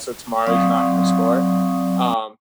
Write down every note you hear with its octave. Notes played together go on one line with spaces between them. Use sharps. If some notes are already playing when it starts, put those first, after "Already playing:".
F#3 C4 D5 F5 C#6 D#6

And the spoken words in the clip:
So tomorrow he's not going to score. Um,